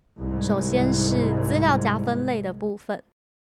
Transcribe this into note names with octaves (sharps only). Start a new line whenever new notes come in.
C2 G#2